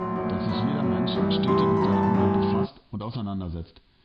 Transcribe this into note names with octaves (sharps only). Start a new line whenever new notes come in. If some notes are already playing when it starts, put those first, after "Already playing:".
Already playing: A#1 A2 F#3 C6
A#1 A2 F#3
A#1 A2 F#3 B5
A#1 A2 F#3
A1 G2 E3 G3
A1 G2 E3 G3 C6
B5
B5
A1 G2 E3 G3 A#5
A5
A5
A1 G2 E3 G3 G#5